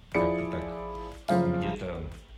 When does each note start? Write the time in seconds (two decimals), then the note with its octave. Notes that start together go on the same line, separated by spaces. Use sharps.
0.14 F3 E4 G#4 D5 C#7
1.29 F#1 F3 F5